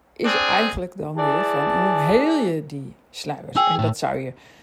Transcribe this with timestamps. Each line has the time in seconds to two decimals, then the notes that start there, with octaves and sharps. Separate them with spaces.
0.24 C4 D4 G#4
1.17 E3 G#4 D5 A5
3.57 G#4 G5 E6
3.79 A2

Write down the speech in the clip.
is eigenlijk dan weer van hoe heel je die sluiers. En dat zou je